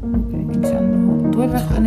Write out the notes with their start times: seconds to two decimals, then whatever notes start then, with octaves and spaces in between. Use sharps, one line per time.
0.03 A#3
0.18 A#3
0.33 D#3
0.48 A#3
0.64 C#5
0.78 A#3
0.94 A#3
1.08 D#3
1.24 D#4
1.39 D#3
1.55 D#3